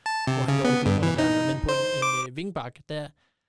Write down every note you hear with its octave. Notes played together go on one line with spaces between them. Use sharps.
A5
C3
C#3
B3
G2
E3
D#4
C5
D6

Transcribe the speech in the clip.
hvor han gjorde det glimrende dernede. Men på en, en øh, wingback, der,